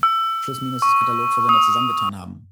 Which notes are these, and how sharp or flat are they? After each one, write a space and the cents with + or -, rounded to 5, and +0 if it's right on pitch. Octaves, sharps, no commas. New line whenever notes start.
E6 +20
C#6 +0
D#6 +30